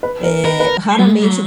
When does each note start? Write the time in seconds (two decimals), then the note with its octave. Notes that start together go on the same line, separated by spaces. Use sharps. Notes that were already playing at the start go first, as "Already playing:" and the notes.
0.03 B4
0.23 A#4
0.45 A#4 B4
0.60 B4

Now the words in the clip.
É, raramente uhum.